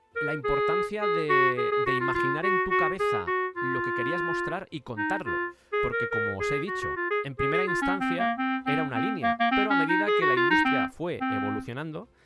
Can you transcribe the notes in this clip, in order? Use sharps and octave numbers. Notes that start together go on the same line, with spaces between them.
A#4
G#4
G#4
F#4
G#4
G#4
F#4
F4
F4
F#4
F#4
G#4
F#4
F4
D#4
F4
G#4
A#4
A#4
G#4
F#4
F#4
F4
G#4
G#4
G#4
F4
C#4
C4
A#3
C4
C4
C4
A#3
A#3
C4
C#4
D#4
G#4
F#4
F4
D#4
C4
C4